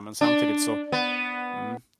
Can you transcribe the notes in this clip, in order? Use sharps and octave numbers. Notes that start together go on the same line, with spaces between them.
D4
B3